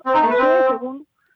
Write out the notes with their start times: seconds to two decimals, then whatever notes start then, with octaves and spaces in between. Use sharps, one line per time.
0.06 C4
0.14 D#4
0.22 A3
0.30 B4
0.38 C4